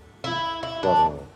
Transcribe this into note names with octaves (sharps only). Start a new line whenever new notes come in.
E4
E4
D4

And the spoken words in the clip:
i stvarno